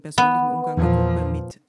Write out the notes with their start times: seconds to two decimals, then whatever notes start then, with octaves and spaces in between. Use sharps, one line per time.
0.18 B3
0.77 E2 A#2 F3